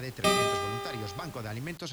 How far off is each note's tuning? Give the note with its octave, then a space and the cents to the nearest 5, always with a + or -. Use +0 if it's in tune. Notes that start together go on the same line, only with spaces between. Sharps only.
G4 +30 D#5 +0